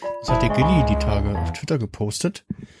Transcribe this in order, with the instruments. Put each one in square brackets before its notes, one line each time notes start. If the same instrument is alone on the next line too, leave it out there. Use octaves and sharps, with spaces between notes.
[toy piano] F4 D5 B5
[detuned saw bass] F#1 [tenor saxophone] E4 [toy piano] C5 A5 D#6
[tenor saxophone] G#3 [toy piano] D4 E5 C#6
[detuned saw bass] C#2 [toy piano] G#5 B5 C#6
[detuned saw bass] E2 [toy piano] D#4 F5